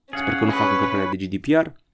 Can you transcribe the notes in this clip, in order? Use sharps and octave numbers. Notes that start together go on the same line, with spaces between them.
C#4 G#4 F5 F#5
B4 C#5